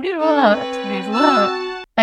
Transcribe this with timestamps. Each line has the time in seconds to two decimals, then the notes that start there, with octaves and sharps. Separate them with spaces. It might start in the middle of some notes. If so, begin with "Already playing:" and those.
0.20 D4 A4
0.50 C4 B4 C#5
1.14 F#4 A5 E6
1.53 F#5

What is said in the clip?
les jours, tous les jours, heu, tu